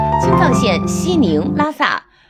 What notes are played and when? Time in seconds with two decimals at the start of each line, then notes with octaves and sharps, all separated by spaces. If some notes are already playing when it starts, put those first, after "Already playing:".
Already playing: D2 A5
0.12 A#5
0.23 C3 F3
0.33 C6
0.52 G2 D6
0.82 F3
1.13 G2
1.44 D3 F3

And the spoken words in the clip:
青藏线西宁、拉萨、